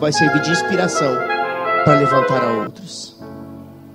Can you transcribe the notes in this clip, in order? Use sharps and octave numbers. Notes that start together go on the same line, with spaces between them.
G#5
C2 F5
F5
B2 A3 G#5
C2 F5
B2 A3 E5
F2 F5
G#5
F5
C3 F3
F2 E5
F5
C3 F3 E5
G#2 C5
B4
C5
G#3 C4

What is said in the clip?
vai servir de inspiração para levantar a outros.